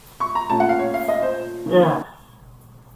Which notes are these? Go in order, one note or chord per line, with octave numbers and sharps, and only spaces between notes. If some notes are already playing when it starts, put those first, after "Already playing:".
C#6
A#5
A#2 A3 C#4 A5
F#5
F5
C#5
F5
D#5
C5
D#3 A#3 C#4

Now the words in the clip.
Yeah.